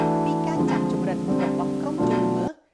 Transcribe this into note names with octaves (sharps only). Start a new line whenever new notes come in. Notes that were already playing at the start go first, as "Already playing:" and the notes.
Already playing: E3 A3 D4 F#4
D3 F3 G#3 C4
D3 G3 C4
B2 F#3 A3 D4 F4